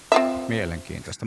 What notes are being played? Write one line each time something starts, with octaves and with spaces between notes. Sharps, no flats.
C4 F4 E5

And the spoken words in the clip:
Mielenkiintoista.